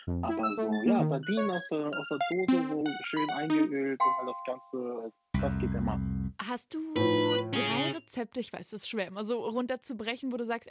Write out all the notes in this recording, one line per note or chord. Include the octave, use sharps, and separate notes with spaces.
F2
E4
E6
A3
A6
A#3
D#3
F#6
C#5
G#6
F6
F5
C7
C4
F#5
F6
B5
F#5
D#4
F5 G5 C6
C2 F2
A2 F3 B4
C#4 G#4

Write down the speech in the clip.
Aber so, ja, Sardinen aus der, aus der Dose, so schön eingeölt und all das Ganze, das geht immer. Hast du drei Rezepte, ich weiß, es ist schwer, immer so runterzubrechen, wo du sagst,